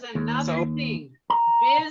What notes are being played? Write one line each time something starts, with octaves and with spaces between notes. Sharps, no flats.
D#2
A#5